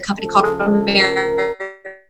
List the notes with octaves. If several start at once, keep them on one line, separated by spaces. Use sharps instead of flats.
D2 C#3 F3 A3 A4
A4
A#4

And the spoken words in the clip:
company called Ameritrust,